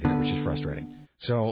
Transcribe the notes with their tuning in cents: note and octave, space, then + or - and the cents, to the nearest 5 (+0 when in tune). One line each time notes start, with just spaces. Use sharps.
D3 +0 B3 -5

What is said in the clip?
here, which is frustrating. So